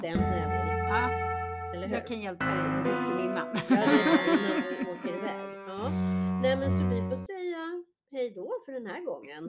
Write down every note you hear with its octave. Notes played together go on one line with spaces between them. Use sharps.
F2 G3 G#3 A4 F#5
G#1 C4 C5 E6 F#6 B6
B3 F4 B4
E5
F3 F#3
G3
F#2
F#2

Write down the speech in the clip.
bestämd när jag vill. Ja, Eller hur? jag kan hjälpa dig med hoten innan. Ja, det är bra innan du åker iväg. Ja. Nej, men så vi får säga hej då för den här gången.